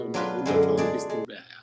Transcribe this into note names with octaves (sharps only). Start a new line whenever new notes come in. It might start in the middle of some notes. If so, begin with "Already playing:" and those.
Already playing: B2 B3 G#4
F#3 D4 F4 B4
F#2 D3 G#3
G#3 D4 G#4 D5
G#3